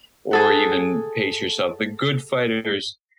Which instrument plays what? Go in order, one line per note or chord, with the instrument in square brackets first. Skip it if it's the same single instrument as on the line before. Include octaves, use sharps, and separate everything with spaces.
[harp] G#4 A4 F#5